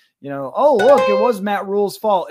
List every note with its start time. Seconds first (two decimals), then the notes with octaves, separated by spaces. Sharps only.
0.79 F#5
0.88 G#5
0.98 C5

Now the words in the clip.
you know, oh, look, it was Matt Rhule's fault.